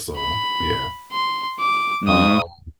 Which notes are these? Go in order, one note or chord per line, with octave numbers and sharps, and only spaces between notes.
B5
C6
D6
D#6